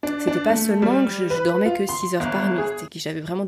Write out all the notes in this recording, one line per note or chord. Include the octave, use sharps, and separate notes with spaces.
D4
D4
A3
G3
B4
F4
C6
G1
G#4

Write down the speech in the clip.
c'était pas seulement que je, dormais que 6 heures par nuit, c'était que j'avais vraiment